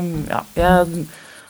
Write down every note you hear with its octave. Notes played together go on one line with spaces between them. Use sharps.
G#3
F3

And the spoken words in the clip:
ja, jeg